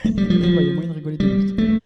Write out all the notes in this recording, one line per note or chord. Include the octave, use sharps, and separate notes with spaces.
A3
G3
F3
F3
G3
A3